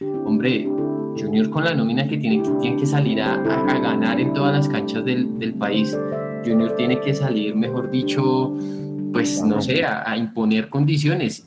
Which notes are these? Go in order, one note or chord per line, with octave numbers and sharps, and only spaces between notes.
D3 D4 G4
C4 E4
A3
D4
D3 D4
C4 E4
A3
D4 G4
D3 E4 A4
A3
C3 E4 A4
A3
C3
A3
D3
A3
G3 G4
E4
C3 D4 G4
D3
A3
D3 C4 E4
G3 G4 C5
C3 E4 A4
G3 D4
C3 C4
G3
D4
C3 C4 E4
G3 D4 G4
C3
A3
D3
A3
C3
G3
D3 G4 C5
G3 A4 D5
D3 C5 E5
A3
C3 A4 D5
C5 E5
G3 A4 D5
C5 E5
D3 A4 D5
G3
C3
A3
D3 G4 C5
G3
C3 D4 G4
G3 D4
D3
G3
D3
G3
C3 D4
A3
D3 C4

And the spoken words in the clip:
hombre, Junior con la nómina que tiene que, tiene que salir a, ganar en todas las canchas del, país. Junior tiene que salir, mejor dicho, pues no sé, a, imponer condiciones.